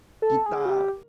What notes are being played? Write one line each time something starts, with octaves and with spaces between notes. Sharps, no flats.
A4
G#4
F#4
G4